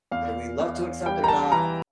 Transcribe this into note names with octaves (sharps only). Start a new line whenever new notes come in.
E2 F5
E2
G3 G5
A#5
A5
E3 A#5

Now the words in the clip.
whether we love to accept it or not.